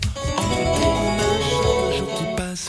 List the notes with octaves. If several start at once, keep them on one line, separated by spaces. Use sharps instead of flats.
C#4
D4
E4
B2 F#4
E4
G#3 C#4 D4
E4
B2 G#4
F#4
G#3 C#4 G#4
A4
C#3 C#5
B4
A4
F#3 A3 B4
C#3
F#3 A3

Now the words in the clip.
entre tes mains. Chaque jour qui passe